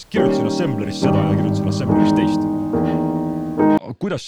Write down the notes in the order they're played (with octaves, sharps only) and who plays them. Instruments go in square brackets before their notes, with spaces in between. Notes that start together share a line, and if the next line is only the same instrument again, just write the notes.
[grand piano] D#3 G3 A#3 C#4 G4
G#1 G2 D#3 G3
E2 D#3 G#3 D#4
E2 D#3 A#3
D#3 G#3 D#4 A#4